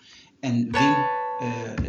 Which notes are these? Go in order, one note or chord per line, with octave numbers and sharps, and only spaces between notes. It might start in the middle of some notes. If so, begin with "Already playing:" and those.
B4 C#5 A5